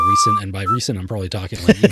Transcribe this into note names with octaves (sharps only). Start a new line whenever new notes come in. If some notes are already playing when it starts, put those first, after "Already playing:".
Already playing: D6
E6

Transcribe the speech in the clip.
recent. And by recent, I'm probably talking like